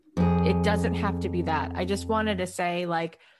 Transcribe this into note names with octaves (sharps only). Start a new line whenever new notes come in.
F2 G#4